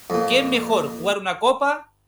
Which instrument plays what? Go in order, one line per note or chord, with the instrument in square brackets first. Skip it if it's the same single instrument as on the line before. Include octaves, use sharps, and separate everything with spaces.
[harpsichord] F2 A#2